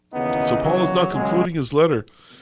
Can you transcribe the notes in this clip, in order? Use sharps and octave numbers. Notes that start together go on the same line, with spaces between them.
D#2 C#3 E3 B3 D#4
F#3
D#2 C#3 F#3 G#3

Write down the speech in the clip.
So Paul is now concluding his letter,